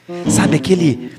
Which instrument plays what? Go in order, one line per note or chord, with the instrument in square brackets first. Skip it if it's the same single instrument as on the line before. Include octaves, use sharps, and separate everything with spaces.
[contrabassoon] F3
[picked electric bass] A2 F3 A3 D4 [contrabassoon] D#3
[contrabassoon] C#3
B2
C3
A#2
B2